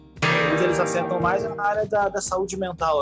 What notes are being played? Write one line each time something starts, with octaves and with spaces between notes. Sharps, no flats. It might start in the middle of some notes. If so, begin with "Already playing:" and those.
D#3 E3 G3 A#3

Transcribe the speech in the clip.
Onde eles afetam mais é na área da, da saúde mental.